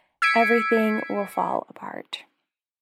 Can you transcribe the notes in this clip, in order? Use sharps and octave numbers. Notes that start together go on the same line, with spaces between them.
E6 G#6 B6 C#7 D7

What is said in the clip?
everything will fall apart.